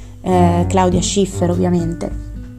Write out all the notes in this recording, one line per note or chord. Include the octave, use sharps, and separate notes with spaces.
F#2
G2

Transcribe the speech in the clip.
eh, Claudia Schiffer ovviamente,